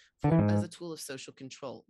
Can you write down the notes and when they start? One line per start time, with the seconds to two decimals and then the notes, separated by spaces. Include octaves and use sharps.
0.24 D3
0.32 E3
0.39 G#2